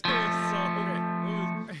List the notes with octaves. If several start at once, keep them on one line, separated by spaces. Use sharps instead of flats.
F3 A3